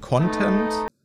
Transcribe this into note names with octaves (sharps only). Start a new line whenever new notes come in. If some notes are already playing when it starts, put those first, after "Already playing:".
A3 B3 D#4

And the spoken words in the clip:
Content,